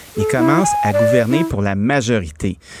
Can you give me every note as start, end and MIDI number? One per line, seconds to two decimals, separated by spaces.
0.16 0.33 69
0.37 0.60 64
0.63 0.90 80
0.92 1.21 74
1.30 1.44 64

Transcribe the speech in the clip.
et commence à gouverner pour la majorité.